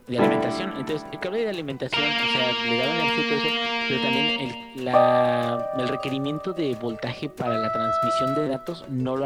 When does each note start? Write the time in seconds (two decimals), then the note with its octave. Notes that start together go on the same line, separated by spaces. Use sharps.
0.18 D3 G3 A3 E4
1.94 A#3 A#4
4.93 D5 D#5 G5 D6
7.47 E5